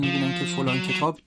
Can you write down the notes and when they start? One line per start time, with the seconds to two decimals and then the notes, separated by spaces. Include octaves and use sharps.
0.03 F3
0.67 F#3
0.88 F#3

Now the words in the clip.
می‌بینن که فلان کتاب